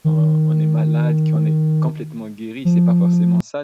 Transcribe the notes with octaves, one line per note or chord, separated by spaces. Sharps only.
D#3
F3